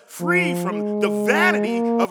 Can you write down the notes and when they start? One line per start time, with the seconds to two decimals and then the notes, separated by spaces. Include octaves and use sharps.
0.20 F3
0.69 G#3
1.67 A#3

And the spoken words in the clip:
free from the vanity of